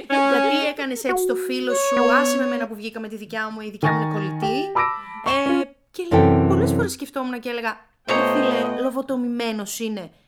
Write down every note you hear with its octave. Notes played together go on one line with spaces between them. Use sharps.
C#4
F#4
C#5
B3
D#3 G#5 C#6 A6 A#6
G4
A5 B5 D6 E6 A#6 D7
C#6 E7 G7
C#4 F4
F#2 C3 E3 C#4 A4 G5
A#2 A3 B3 C5 C#5 D#5 G5 A#5